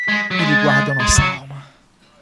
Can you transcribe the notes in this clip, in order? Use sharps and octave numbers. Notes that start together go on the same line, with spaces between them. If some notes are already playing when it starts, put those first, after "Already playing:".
Already playing: B6
G#3
F#3
G#3 B6
A6
G#6
A6
A6
G#3 G#6
A6
F#3 C#7